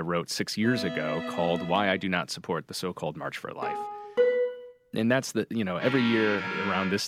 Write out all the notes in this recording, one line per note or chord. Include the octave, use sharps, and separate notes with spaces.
B3 E5
G#4
B4
G3 C#4 D#4 F#4
F#3 G3 A#4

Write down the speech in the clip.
wrote six years ago called Why I Do Not Support the So Called March for Life and that's the you know every year around this